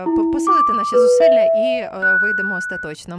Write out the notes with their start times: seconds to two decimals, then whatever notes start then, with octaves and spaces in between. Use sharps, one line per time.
0.06 E4
0.47 D6
0.93 B4
1.20 E5
2.02 F#6